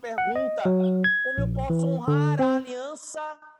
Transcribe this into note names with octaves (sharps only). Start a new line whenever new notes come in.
F#5
D#5
F#3
G#6
A#1
E3
D3
C4